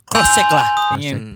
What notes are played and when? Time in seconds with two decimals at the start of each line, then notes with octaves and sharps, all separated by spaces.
0.15 G#5 C6 E6 G6 F7
0.77 D#6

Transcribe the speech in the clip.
Cross check lah. Ingin Hmm.